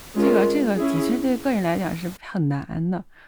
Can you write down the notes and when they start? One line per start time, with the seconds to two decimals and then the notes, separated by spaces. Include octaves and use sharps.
0.15 G#3 C#4 F4 A#4
0.76 C#4 E4 G#4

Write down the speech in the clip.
这个这个的确对个人来讲是很难的，